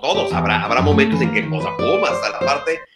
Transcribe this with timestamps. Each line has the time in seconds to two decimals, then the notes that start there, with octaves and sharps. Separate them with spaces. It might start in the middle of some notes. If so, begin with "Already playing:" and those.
0.14 G4
0.31 E2
0.65 D4
0.78 F#2
0.91 A3
1.12 E3
1.24 A#3
1.43 D#3
1.60 B4
1.79 D5
2.10 C5
2.41 C5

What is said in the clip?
todos, habrá, habrá momentos en que, pues, pum, hasta la parte